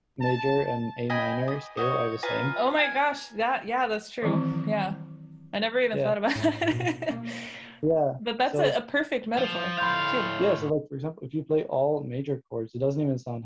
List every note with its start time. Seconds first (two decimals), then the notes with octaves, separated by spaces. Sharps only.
0.20 A5
1.10 D#5 G5 G#5 B5
1.48 D#6
1.77 D#4 F#4 C5 C#5
2.23 F4 B4 G#5 A#5
2.79 G#5
4.22 D#3 E3 F#3 C4 E4
6.36 A2
6.71 B2
7.10 A#3
9.38 F3
9.78 A2 F5 B5 C6 G6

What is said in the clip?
major and A minor scale are the same. Oh my gosh, that yeah, that's true. Yeah. I never even Yeah. thought about that. Yeah. but that's So- a, a perfect metaphor too. Yeah, so like for example, if you play all major chords, it doesn't even sound